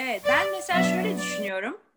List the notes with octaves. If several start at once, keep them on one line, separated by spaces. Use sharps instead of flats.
D5
B2 F#3 B3 D4 E5
D5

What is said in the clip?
Evet ben mesela şöyle düşünüyorum.